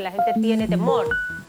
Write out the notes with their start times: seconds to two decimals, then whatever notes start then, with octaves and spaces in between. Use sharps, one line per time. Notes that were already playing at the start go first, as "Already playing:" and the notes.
0.19 F5
0.36 A3
0.69 F3
0.88 A#4
1.11 F#6